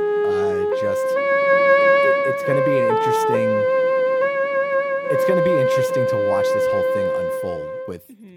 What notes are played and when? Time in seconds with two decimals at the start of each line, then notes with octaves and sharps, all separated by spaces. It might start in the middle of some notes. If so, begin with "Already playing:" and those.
Already playing: G#4
0.72 C5
1.15 C#5
2.46 C5
2.89 A4
3.34 C5
4.21 C#5
5.07 C5
5.95 C5